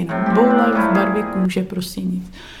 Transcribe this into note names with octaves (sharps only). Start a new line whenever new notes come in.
A2 C3
C4 G4
D4 D5
A#2 F3 A3 E4
G#4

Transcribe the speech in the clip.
jenom boule v barvě kůže, prostě nic.